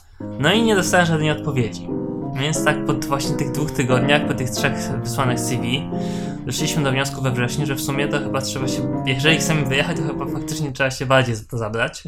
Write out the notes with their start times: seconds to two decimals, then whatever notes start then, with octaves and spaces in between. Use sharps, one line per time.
0.20 G#2
0.54 D#3 G#3 C#4
0.87 G#2
1.21 D#3 G#3 C4
1.54 F2
1.88 C3 D#3 G3 B3
2.21 C#3
2.55 E3 G#3 C#4 E4
2.89 D#3
3.23 F#3 B3
3.55 C3
3.89 F3 A3 D4
4.23 G#2
4.56 F3 A3
4.90 A#2
5.24 F#3 A#3 D#4
5.57 F2
5.91 C3 F3 G#3
6.24 D3
6.58 F#3 A#3 D4
6.91 C#3
7.26 F#3 A3
7.58 D#3
7.93 G#3 C4 E4
8.25 G#2
8.60 D#3 G3 B3 D4
8.93 C#3
9.26 F3 G#3 C#4
9.60 F2
9.94 C3 E3
10.27 D#3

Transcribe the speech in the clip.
No i nie dostałem żadnej odpowiedzi. Więc tak po właśnie tych dwóch tygodniach, po tych trzech wysłanych CV, doszliśmy do wniosku we wrześniu, że w sumie to chyba trzeba się, jeżeli chcemy wyjechać, to chyba faktycznie trzeba się bardziej za to zabrać.